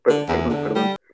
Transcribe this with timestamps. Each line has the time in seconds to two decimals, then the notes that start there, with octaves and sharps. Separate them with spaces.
0.09 D3
0.28 E2
0.51 D3
0.75 G3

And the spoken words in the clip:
perdón, perdón,